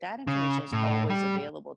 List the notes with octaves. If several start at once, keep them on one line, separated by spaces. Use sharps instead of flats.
C#3
A2
G3